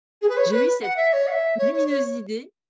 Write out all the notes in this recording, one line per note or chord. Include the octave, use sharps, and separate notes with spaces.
G#4
B4
C#5
B4
F#5
E5
C#5
F#5
E5
C#5
C#5
C#5